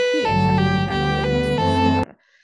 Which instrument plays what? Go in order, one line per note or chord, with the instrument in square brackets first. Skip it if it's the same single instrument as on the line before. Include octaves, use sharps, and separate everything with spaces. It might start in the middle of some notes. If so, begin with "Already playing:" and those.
Already playing: [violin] B4
[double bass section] A1 G2 D3 F#3 [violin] A4
[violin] G4
[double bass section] D2 D3 G3 B3 [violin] G4
[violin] B4
[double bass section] F#2 E3 A3 C4 [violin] A4